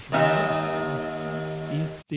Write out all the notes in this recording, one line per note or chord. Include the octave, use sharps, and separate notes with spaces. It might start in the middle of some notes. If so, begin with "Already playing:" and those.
D#2 D#4 E5